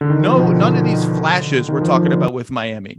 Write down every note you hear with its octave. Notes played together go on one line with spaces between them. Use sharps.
D3
D#3
F3
B2
D3
D#3
F3
D#3
D3